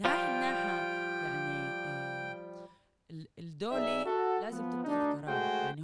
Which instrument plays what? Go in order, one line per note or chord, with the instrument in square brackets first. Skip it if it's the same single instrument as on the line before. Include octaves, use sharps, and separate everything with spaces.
[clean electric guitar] F3 G3 F4 [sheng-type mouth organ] G5
[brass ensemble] B1 D#4 G#4 D5 E5
F#4 A4
F3 B3
D2 D4 D#4
G#3 A3 F#4 G#4 C5 G5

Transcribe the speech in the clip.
هاي الناحية يعني آه، الدولة لازم تتخذ قرار. يعني